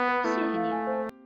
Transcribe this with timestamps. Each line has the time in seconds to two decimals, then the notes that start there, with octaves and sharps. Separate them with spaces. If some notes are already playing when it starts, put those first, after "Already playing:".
Already playing: B3
0.09 B4
0.24 A3 E4
0.41 E4
0.56 F5
0.72 G#5
0.87 C5